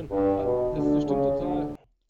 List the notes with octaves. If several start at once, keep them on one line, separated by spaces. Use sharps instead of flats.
G2
B2
D2 D3
C#3
D2 D3